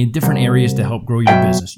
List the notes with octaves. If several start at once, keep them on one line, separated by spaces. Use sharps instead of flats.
C2
B2 F3 F#3 E5 G5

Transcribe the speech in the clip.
in different areas to help grow your business.